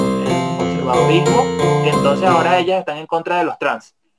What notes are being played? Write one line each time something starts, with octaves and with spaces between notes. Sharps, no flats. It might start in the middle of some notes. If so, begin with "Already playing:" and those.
Already playing: C2 C5
C3 F3
F2
D3 F3
F2 A#4
D3 F3
C2 C5
C3 F3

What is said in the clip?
el conservadurismo, que entonces ahora ellas están en contra de los trans.